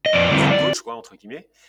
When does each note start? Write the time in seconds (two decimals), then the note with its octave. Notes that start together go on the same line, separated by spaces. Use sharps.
0.06 D#5
0.13 F2 D5
0.31 D3 G3 C4 E4